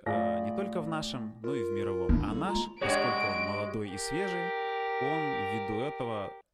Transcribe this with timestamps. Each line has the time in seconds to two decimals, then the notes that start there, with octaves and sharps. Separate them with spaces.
0.06 A2 F4 G#4 D5 A#6
1.44 F4 A#4
2.09 A#3 D4 E4
2.30 G3 A4
2.47 G#3 F4 A#5
2.81 G#3 D4 F#4 G4 C#5 D7
3.89 G4 A#4